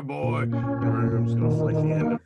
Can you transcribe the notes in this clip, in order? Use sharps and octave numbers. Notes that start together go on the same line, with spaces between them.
A#2
C#4
A#2
A#2
D#3
D#3
A#3